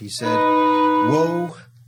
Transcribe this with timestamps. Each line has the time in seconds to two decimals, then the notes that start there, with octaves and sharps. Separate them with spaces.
0.20 D#4 B4